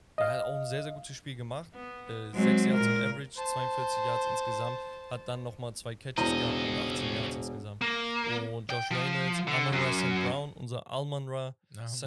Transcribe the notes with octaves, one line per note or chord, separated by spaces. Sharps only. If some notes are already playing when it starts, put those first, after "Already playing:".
D#5 F5
B3
F#3 G#3 C4
A#2 A#4
C5 A5
E1 C#2 D4 E4 C5 D#5
A#3
G5
F3
D3
F#2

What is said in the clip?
Der hat auch ein sehr, sehr gutes Spiel gemacht. Äh, 6 Yards im Average, 42 Yards insgesamt. Hat dann nochmal zwei Catches gehabt mit 18 Yards insgesamt. Und Josh Reynolds, Amon-Ra St. Brown, unser Alman-Ra Ja, St.